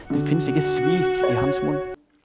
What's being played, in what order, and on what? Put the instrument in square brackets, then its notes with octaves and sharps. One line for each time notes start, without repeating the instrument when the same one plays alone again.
[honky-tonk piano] D3 [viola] F#4
[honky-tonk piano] C#5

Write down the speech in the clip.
Det fins ikke svik i hans munn.